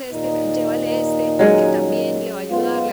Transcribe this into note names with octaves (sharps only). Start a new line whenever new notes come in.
D#2 A#2 D#4
F#3 G#3 C#4
G#2 B3 F4